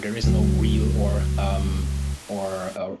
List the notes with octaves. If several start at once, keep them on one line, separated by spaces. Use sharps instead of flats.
C#2 F#3